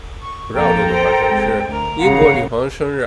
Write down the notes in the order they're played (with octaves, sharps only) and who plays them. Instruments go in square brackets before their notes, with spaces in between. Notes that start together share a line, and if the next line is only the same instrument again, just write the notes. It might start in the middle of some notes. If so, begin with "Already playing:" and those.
[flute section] C#6
[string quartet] F2 A#3 [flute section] A4 G5 A#5
[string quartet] A#4 C5
G#3 C4
D2 A#4
[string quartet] C#3 [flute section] F5 F#5 A#5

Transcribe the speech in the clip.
不是澳洲女皇生日，是英国女皇生日。